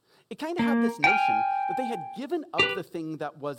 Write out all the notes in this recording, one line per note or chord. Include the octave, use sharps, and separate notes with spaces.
A#3
G5 G#5 F6
G4 B4